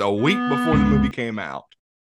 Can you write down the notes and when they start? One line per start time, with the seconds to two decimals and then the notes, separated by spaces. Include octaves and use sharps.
0.23 B3
0.72 C#2 G2 D3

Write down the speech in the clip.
a week before the movie came out.